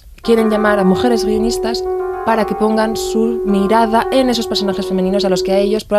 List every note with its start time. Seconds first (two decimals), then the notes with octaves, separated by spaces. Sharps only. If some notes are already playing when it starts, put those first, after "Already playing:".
0.24 F3 A3 D4 F4 G4
0.37 F#4 G#4
0.51 F4 G4
0.65 F#4
0.78 F#4
1.32 G#3 B3 E4
1.85 F#4
1.99 F4 G4
2.13 F#4 G#4
2.26 G4 A4
2.40 F3 A#3 C#4 F#4 G#4
3.47 A3 C4 E4 F4 G4
4.03 F#4
4.56 F#3 A#3 C#4 E4